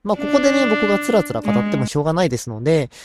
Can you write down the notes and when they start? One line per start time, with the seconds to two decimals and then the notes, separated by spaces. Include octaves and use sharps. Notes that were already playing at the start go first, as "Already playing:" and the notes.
0.18 D4
1.44 G#3